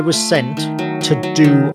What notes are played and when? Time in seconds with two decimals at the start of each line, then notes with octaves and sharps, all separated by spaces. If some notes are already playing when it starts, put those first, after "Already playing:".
Already playing: F4
0.13 A3
0.35 A3
0.57 D#3
0.79 F#3
1.01 F#3
1.23 F#3
1.44 D#3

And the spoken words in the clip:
was sent to do